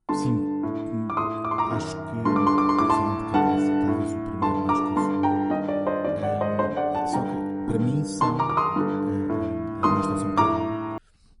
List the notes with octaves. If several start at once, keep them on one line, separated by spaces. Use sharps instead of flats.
G2 D3 A5 C6
A2
D6
A2 C6 D#6
D6
C6
A#5 D6
F#2 D#3
G2 D3 C6
D6
C6
D6
C6
A2 D6
A5 C6
G2 D3 F#5 A5
A2
G2 D3 A5 C6
A#5 D6
G2 D3 A5 C6
G5 A#5
G2 D#3 D#5 G5
D5
C5 D#5
F#2 D#3 D5
D5 F#5
C5 D#5
F#2 D3 C5 D#5
D5 F#5
F#5 A5
G2 D3 G5 A#5
G2 D#3
F#2 D#3 A5 C6
A#5 D6
D6
C6 D#6
G2 D3
A2
G2 D#3 C6 D#6
A2 A#5 D6